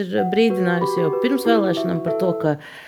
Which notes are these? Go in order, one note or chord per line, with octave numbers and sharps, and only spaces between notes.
F#5
F#4 B4
G4 B5
F#4
G4
F#4 B4
E4 G4
F#4 E5
A4 E5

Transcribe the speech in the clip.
ir brīdinājusi jau pirms vēlēšanām par to, ka